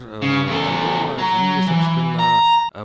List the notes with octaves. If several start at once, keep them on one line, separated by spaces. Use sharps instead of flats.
C#3
E2 A3
F#3 A#5
E3
A#5